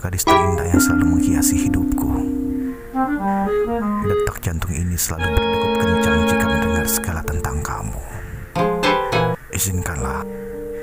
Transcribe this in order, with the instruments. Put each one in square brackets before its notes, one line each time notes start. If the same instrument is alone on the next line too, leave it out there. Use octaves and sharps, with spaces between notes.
[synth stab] E4 G4 [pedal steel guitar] G#4
[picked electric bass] C4 [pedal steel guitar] D4 F6
[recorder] C4
D4
G3
G#4
A#3
G#3
G#4
[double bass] A3 C#4 [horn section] A#4 G#5
[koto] F3 G#3
G4 A4 B4 C5 G#5 A5
A#2 E3 F#5 G#5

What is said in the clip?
gadis terindah yang selalu menghiasi hidupku. Detak jantung ini selalu berdegup kencang jika mendengar segala tentang kamu. Izinkanlah,